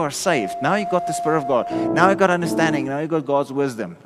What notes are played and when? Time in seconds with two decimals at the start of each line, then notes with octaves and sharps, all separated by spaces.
0.24 F5
1.71 B1 A2 E4
2.42 B1 A3 D#4 E4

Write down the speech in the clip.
are saved. Now you got the Spirit of God. Now you got understanding. Now you got God's wisdom.